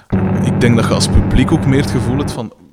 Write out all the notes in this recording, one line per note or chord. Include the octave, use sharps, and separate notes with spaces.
D1 D2 G2 F#3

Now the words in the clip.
ik denk dat je als publiek ook meer het gevoel hebt van...